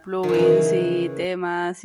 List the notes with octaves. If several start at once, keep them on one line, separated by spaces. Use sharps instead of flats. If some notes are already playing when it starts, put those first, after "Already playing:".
D#3
F#2
E3
C#3